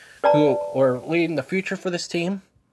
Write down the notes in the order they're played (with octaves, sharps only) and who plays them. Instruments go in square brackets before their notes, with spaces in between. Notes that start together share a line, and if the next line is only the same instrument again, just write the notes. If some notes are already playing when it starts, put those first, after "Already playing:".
[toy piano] B4 D5 A5 A#5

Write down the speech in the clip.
who are leading the future for this team.